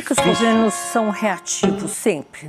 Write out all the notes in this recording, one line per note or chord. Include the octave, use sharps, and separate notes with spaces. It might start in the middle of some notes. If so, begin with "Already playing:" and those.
C#4 F4 C#5
G3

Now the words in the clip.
difícil. que os governos são reativos sempre,